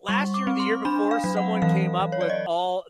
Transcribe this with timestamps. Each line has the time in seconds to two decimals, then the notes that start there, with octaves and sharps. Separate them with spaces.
0.08 G3 C#6
0.34 D6
0.47 C4
0.60 C6
0.85 D4 B5
1.11 F5
1.24 F#3
1.37 F#5
1.62 E3 F5
2.00 E3
2.12 C#5
2.21 D5
2.30 D#5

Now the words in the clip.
last year or the year before someone came up with all